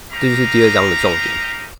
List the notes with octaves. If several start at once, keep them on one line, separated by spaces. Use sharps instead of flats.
D#4 G4 F5 A#5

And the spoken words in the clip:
这就是第二章的重点了。